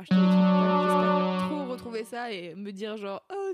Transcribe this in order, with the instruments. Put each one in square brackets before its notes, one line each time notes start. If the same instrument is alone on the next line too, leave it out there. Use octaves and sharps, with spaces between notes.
[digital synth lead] F#3 [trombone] D4